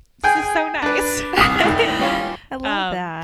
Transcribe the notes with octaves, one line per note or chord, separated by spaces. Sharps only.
G#4 G5 G#5
D4 B4
C2 D#6
D2 A2 D#3
G3 C#4 F4